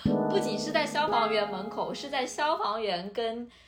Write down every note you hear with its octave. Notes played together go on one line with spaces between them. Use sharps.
D#3 G#3 A3 B3 D4
G#4 F5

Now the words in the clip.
不仅是在消防员门口，是在消防员跟。